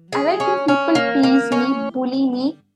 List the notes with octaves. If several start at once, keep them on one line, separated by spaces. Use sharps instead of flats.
G#4
C#4
C#4
A#3
A#3
C#4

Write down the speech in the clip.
I like when people tease me, bully me.